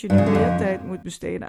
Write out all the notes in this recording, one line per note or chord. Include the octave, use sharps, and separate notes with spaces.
G2
C#3
D3
F2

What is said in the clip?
je nu meer tijd moet besteden